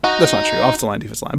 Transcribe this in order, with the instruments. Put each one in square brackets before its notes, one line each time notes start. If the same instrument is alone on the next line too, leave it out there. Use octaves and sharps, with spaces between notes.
[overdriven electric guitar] D#4 [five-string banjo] F#4